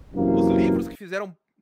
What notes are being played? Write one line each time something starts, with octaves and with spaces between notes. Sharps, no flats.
F#2 C3 E3 A#3